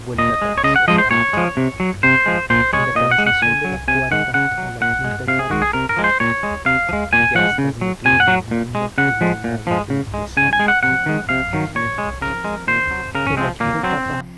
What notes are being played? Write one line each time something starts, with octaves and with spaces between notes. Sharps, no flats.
A#2 D#5
G#3
C#5
C#3 D#5
F#5
F3 G#3 D#5
C5
A#2 C#5
F3 G#3
C3
F#3
C3 C5
F3 G#3
A#2 C5
G#3 C#5
A#2 D#5
F#5
G#3
F#5
A#2 G#5
F#3
C3 G#5
D#3 G#3 F#5
C#3 F#5
F#3
A#2 F#5
G#3
C3 F5
G#4
D#3 G#3 F#4
G#4
C3 A#4
A#4
F3 G#3
C5
A#2 C#5
G#3
C3 F5
F3
G#3
A#2 G#5
F3 G#3 F#5
C#3
F#3
C3 G#5
F#5
F#3
A#2
G#3
C#3 F#5
F3 G#3
A#2
F3 G#3
C#3
G#3
C#3 G#5
G#5
G#3
F#5
C3 F#5
D#3 G#3
C3 F5
D#3 F#3
A#2 C#5
G#3
C#3 A#4
G#3
A#2 C5
F#3
C#3 A#4
C#4
F3 G#3 C4
A#2 A#3
F#3 C4